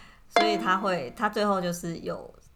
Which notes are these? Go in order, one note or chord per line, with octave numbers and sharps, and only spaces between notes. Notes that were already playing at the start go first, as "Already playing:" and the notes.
E4 F5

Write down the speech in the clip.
所以他会，他最后就是有